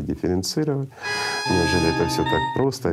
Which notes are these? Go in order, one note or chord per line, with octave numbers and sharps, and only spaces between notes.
G#4 G#5 B5
C3 D#4 A5
A#5